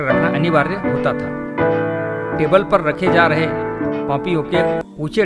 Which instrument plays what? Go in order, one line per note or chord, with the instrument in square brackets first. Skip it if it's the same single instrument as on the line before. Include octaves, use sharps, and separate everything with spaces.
[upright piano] B2 F#3 B3 D4 D5
D3 B3 D4
A2 E3 D4 B4
E3 D4
A2 E3 B3 D4 A4
D3 A3 D4
E3 A3 E4 B4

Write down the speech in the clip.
रखना अनिवार्य होता था। टेबल पर रखे जा रहे कॉपियों के ऊँचे